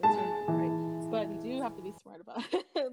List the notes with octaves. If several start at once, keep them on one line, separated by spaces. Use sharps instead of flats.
G#3 A5
E3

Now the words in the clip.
It's your money right? But you do have to be smart about it.